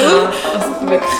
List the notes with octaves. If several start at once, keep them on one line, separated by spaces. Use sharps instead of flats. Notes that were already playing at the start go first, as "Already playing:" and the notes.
C#5
D3
D#3
E4
D4
F4